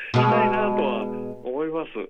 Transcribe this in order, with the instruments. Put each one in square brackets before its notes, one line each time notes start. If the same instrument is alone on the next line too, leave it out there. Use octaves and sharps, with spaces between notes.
[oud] B2 G#3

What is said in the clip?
したいなとは思います。